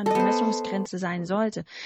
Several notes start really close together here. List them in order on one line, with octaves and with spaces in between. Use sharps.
A4 D#5 B3 C5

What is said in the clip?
eine Bemessungsgrenze sein sollte.